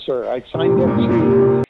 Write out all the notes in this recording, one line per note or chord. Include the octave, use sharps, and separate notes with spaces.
C3
A#2
G#2
A#2
A#2
A#2
C3
C3
A#2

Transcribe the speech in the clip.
sir. I signed up to